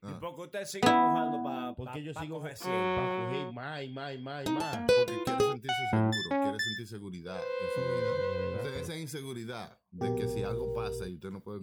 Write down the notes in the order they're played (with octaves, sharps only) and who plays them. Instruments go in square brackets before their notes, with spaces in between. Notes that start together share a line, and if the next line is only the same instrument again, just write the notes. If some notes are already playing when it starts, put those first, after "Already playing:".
[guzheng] B3 E4
[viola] F#3
[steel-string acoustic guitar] D#4
A5
A#3
B4
F4
C4
G#4
[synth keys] F#5
A2
A6
C#4
A6
[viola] B4 C5
[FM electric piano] A#1 B2 G4 [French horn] A#4